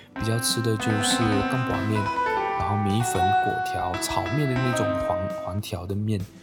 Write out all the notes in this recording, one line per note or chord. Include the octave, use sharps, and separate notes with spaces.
C4
B3
C4
B3
C4
B3
C4
E4
B4
B4
B4
A4
G4
F#4
F#4
E4
E4
C4
D#4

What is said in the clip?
比较吃的就是干巴面。然后米粉、粿条、炒面的那种黄黄条的面，